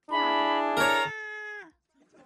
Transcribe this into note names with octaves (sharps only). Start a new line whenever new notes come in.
D4 E4 G#4 B5
A#4 C#5 A#5